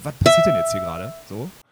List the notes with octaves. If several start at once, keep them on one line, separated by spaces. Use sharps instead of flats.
E5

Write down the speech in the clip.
passiert denn jetzt hier gerade? So.